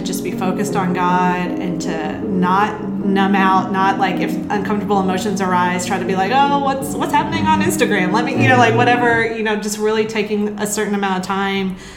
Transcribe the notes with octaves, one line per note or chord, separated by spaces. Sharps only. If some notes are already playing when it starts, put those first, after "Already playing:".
Already playing: E3 G3 A#3 C#4
C#3
E3 G3 A#3 C#4
C#3
F3 G#3 B3
C#3
F3 G#3 B3
E3
G#3 C4 D#4
E3
G#3 C4 D#4
F#2
C#3 E3 A3 C#4
F#2
C#3 E3 A3 C#4
G2
E3 G3 A#3 D#4
G2
E3 G3 A#3 D#4
C3
F3 A#3 D#4
C3
F3 A#3 D#4
F#2
D3 G3
F#2
D3 G3
A#2
F#3 B3
A#2
F#3 B3
A#2
F3 A3
A#2
F3 A3
F#2
D3 G3
F#2
D3 G3
G2
D#3 F#3
G2
D#3 F#3
G#2
E3 A3 C#4 F#4
G#2
E3 A3 C#4 F#4
D#3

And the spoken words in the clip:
just be focused on God and to not numb out, not like if uncomfortable emotions arise, try to be like, oh, what's what's happening on mm-hmm. Instagram? Let me, you know, like mm-hmm. whatever, you know, just really taking a certain amount of time